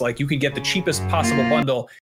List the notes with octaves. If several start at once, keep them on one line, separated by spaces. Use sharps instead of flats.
C#3
F#2
A#3 F4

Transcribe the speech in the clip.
Like you could get the cheapest possible bundle